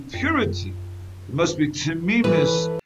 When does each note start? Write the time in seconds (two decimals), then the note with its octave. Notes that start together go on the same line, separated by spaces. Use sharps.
0.14 F#2
2.24 E3 A4 B4